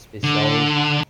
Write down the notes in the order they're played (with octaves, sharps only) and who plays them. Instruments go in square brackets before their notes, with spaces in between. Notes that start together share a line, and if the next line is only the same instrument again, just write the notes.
[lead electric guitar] D3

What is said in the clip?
especial